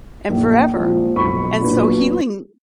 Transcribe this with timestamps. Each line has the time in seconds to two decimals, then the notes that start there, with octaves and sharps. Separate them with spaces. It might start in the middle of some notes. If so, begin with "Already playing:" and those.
0.29 A#1
0.73 A#2 F3 G#3 C4
1.16 B1 B5 C#6
1.60 A#2 F#3 B3 D4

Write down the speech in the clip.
and forever. And so healing